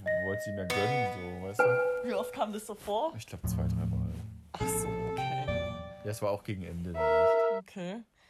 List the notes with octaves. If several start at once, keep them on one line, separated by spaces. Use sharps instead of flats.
D#5 A#6
B3
B4 G#5
D#2 A2 F3 A3
A#1 A2 C4 A4
C3 G5
E2 A#2 F#3 D5
A#4 E5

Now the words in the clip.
wollte sie mir gönnen, so, weißt du? Wie oft kam das so vor? Ich glaube zwei, dreimal. Ach so, okay. Ja, es war auch gegen Ende dann erst. Okay.